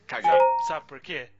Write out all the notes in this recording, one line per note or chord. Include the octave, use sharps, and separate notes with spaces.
G#5
C5
A#5